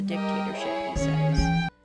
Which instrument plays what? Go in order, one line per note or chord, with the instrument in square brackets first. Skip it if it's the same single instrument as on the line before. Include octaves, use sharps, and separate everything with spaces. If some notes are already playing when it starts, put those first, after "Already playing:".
Already playing: [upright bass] G3
[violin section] G4 A#4 D#5 G5
E4 G#4 C#5
[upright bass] D#3 [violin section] C#4 G#4 C#5
[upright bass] E3 [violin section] G5